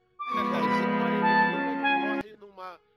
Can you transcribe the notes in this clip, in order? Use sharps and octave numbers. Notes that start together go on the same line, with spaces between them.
D6
F3 G#3 B3 C#6
B5
A5
G#3 C#4 F4
G#5